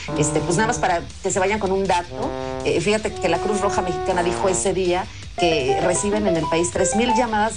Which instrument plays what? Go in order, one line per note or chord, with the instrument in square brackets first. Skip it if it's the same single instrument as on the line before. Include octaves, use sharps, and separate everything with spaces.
[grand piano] D3 D#3
[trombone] C3
F#4
A#2
[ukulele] F5
E5
G4
E5
B4
D#4
E5
B5
C5
G5
A5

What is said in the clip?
este, pues nada más para que se vayan con un dato. Eh, fíjate que la Cruz Roja Mexicana dijo ese día que reciben en el país 3.000 llamadas